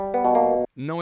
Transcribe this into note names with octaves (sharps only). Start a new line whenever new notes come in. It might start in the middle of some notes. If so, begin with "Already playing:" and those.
Already playing: G3
B3
B2
A#3